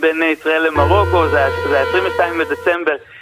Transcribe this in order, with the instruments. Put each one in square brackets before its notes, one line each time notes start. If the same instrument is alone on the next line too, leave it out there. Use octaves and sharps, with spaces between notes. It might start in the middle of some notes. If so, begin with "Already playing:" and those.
[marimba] F2 [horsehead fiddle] A#4 B4